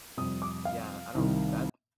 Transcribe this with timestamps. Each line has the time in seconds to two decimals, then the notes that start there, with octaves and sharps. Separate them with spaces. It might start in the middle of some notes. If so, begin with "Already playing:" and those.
0.17 F2 C3 G3 D#6
0.42 D6
0.65 F5
1.15 C2 C3 D#3 G3